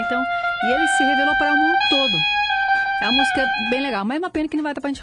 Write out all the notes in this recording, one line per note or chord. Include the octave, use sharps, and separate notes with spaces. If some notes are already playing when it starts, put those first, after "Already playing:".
Already playing: F5
F5
F#5
G5
G5
G#5
G5
G5
G5
G#5
G5
F#5
G5
G#5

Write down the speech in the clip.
Então, e ele se revelou para o mundo todo. É uma música bem legal, mas é uma pena que não vai dar pra gente